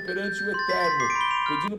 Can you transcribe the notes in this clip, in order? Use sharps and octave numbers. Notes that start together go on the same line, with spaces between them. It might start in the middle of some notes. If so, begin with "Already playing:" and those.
Already playing: A6
G6
G6
G6
C6 A6
C6 B6
A6
C6 B6
D6 C7
D7
B5
G7
B5 F7
F6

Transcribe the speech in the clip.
perante o Eterno, pedindo